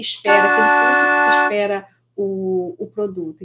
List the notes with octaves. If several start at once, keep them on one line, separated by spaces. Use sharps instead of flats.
D4 F#4 A5